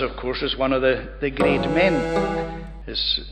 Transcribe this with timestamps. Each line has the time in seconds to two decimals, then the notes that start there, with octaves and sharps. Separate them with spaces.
1.40 G2 E3 F#3
2.16 G3